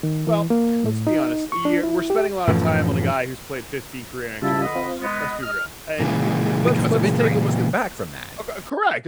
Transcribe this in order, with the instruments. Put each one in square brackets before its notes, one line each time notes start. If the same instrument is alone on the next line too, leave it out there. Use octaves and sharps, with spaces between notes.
[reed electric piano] D#3
E3
A#3
A2
D#4
C#6
D4
E4
G4
[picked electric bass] F#2 A2 E3 F3
[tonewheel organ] C#3 G3 F4 [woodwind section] E4 E5 A5
[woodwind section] D3 B4 D#5
[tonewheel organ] C4 F4
[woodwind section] G#3 B3
[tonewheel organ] D#5
[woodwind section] F6
[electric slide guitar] A#2 C#3 E3 G#3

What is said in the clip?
Well, let's be honest. You're, we're spending a lot of time on a guy who's played 15 career NHL games. Let's be real. And it, because let's, of let's injury, take a look come at back from that. Okay, correct.